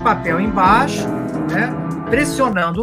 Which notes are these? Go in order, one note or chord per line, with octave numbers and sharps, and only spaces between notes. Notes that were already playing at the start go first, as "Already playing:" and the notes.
Already playing: C2 C3 F3
D3 G3 C4
E3 G#3 B3
C2 B2 G3 C4 D#4
D#2 D#3 G3 B3 D#4
E2 C#3 E3
C#3 E3 A3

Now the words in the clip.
papel embaixo, né, e pressionando